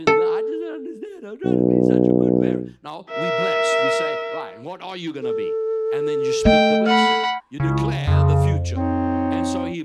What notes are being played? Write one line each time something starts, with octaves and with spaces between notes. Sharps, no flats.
A4
B1
A#4 E5
A4
A3 D#5 G5
F#5 B5 F6
C#2 C#3 E4
F2 C#3
C4 D#4 C#5